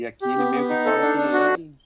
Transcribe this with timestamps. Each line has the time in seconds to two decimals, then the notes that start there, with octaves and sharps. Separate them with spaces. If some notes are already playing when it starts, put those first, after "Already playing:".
0.22 G4
0.38 B3
0.54 B3
0.69 D#4
0.85 A4
1.01 D4
1.18 D4
1.33 F#4